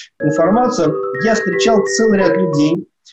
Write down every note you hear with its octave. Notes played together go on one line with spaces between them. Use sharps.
D#4 A#4 C#5 G#6
E6
D#6
G4 B4 C#6
D#6
E6
A#6
G#6
A#6
G4 B4 B6
A#6
E4 A#4 C#5 B5
C#6